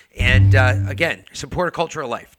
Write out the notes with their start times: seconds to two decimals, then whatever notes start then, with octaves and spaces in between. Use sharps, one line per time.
0.20 G2
0.26 F2
0.33 G2